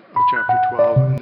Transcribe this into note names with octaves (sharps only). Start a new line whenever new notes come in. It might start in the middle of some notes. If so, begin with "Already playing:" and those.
B5
F#6
F#5
D5
C3